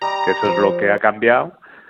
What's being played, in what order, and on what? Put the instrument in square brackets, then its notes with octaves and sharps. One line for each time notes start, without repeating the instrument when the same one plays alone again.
[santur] G3 D#5 G5 [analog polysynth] A#5
[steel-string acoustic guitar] F3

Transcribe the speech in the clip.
Que eso es lo que ha cambiado